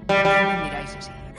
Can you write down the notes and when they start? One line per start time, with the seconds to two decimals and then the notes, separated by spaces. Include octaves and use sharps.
0.09 G3
0.25 G3